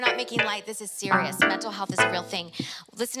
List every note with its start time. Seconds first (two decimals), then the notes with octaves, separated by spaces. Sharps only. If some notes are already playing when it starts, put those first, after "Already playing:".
0.06 F4 F#4 A4 B4 D5 D#5
0.39 G#4 B4 D5 D#5 A5
1.11 C3 F#3 G3
1.42 A3 A#3 D4 E4 G4 F#5
1.98 A2 B3 A4 B4 C5 G#5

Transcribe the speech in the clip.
not making light. This is serious. Mental health is a real thing. Listen